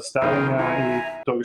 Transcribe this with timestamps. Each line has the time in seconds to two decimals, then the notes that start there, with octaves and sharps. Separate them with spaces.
0.21 B1 D#3 G#4 D#5 F5 G5
0.59 E4 F4 E5 G#5 A#5